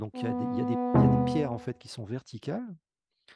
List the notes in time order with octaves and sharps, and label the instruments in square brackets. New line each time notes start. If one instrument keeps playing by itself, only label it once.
[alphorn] B3
[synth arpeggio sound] E2 C3 G#3